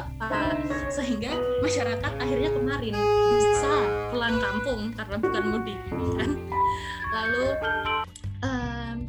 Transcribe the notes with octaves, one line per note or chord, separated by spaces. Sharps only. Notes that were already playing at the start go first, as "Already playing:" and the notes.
D3 D#4 C5 E5 A#5
C#5 A#6
B3 D#6 F#7
C#3
G#4
G#2
B4
F#4
F2
G4
B5
C#6 G#6 A6
G6 C#7
G4 D#5
D4 A4 A5 F6 G6 G7
A5 C6 E6 D7 F#7